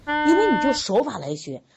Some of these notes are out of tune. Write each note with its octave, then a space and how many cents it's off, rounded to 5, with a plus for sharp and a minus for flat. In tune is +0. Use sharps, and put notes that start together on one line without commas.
D4 +40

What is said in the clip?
因为你就手法来学。